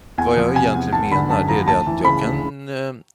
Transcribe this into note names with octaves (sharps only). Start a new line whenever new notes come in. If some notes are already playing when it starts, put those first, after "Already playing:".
E2 G#5
F3
C3 G#5
E2
G#1 A5
D3 B5
F#2 A5
F3 A#5
D2 A5
E3
C#3 B5
D2